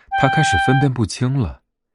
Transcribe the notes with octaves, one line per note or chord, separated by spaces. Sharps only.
G5